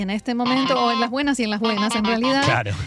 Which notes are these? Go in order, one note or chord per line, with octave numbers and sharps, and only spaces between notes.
D3
D#3
F3
C4
A#3
C4
A#3
G3
D3
C3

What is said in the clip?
en este momento, o en las buenas y en las buenas en realidad. Claro.